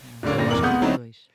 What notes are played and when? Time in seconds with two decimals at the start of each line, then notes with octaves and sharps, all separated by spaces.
0.23 D1 A#2 D3 A#3 C#4
0.38 G2 A#2 A#6
0.51 F1 E3 A#4 D6 F#7
0.63 C#2 B3 F#5 D#6 G6
0.82 D3 F#3 A3 C4 D#4 E4